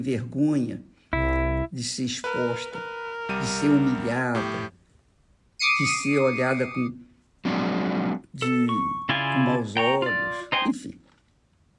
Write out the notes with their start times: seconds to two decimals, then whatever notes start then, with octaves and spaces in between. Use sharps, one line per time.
1.13 C2 E4
2.24 A#4 B4
2.73 A#4
3.29 C2 G3 D#7
4.35 A2 G4
5.59 D6 D#6 C7 C#7 D#7
7.45 F#3 G#3 C4 D4
8.42 A4
8.69 C#6
9.09 C#3 E4 F4 D5 G#5
9.77 G5 A#5 C#6
10.02 F4 D5
10.52 D#4 C5 G5 G#5 C6